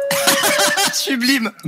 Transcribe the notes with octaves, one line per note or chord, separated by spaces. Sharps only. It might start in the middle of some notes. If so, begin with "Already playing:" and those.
Already playing: C#5
E5
D5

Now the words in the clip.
sublime.